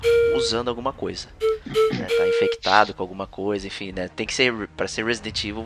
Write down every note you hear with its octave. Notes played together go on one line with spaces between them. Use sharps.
A#4
A4
A4
A#4